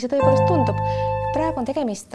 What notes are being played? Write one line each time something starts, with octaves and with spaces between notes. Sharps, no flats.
G#1 C5 A5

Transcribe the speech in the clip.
see tõepoolest tundub. praegu on tegemist